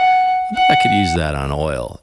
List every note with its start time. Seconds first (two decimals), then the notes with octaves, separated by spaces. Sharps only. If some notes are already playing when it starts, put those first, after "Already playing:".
Already playing: F#5
0.54 F#5